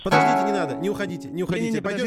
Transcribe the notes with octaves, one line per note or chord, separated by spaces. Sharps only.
A3 C#4 E4 F#4 G#4